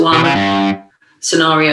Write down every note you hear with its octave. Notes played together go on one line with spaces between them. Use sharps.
B2
C#3
G2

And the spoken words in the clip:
one scenario